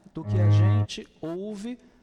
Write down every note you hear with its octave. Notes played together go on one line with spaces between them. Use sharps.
G#2